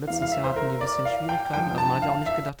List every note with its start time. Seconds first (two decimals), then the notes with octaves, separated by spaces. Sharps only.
0.07 E2 E3 F5
0.22 F5
0.32 E5
0.44 C5
0.56 A#4
0.81 D5
1.05 F5
1.29 G5
1.53 G2 F3 G5
1.78 A5
2.02 F5
2.26 E5